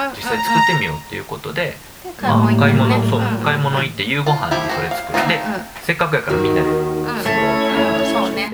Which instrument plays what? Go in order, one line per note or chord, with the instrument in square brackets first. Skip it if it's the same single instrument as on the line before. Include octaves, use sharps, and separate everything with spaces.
[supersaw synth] A#5
[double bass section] A2 G3 A#3
[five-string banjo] F4
F3 E4 F4 G4
F#4 C5
F5
A3 C4 D#4 F4
[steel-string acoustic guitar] D#2 F#4 A#4 [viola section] D#3
[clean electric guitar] A3 [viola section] C#4 E4 [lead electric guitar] C#5 [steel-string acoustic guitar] A5